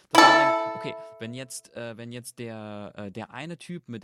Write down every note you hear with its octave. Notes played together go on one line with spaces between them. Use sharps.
E4 A4